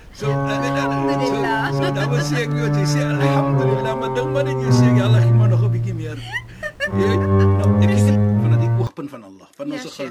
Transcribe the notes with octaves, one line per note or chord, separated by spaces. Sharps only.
C#3
C#3
D3
D3
C#3
C3
B2
A#2
G2
G2
G#2
A#2